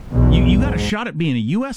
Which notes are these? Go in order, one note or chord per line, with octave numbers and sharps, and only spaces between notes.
B1 E2 B2
G#2